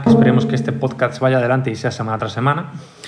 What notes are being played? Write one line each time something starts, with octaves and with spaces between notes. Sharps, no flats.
C#3 A3 A#3